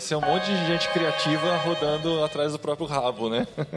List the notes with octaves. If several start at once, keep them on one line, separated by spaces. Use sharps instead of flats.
C5 C#5 D#5 F#5 G#5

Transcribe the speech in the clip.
ser um monte de gente criativa rodando atrás do próprio rabo, né?